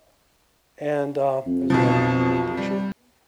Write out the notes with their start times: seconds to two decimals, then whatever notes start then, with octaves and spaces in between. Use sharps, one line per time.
1.46 F2
1.70 B1 F2 B2 F3
2.57 G3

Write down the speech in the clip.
and uh, there's another group picture.